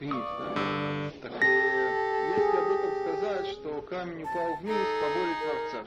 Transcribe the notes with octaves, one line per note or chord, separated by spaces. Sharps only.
D5 F5 C#6 D#6
G2 D3 E6
G4 A4 A#6
G#4
A5
D#4 G#4 A4
A#4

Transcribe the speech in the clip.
вниз, да. Так э, если об этом сказать, что камень упал вниз по воле Творца,